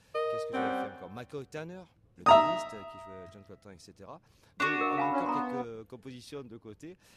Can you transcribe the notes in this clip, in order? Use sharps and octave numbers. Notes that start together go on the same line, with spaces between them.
A#4 D#5
G3 C4 C#4 F#5
E5 A#5 D#6
D4 F#4
A#4
F5 G#5 B5
C#4
B3 A#5 C6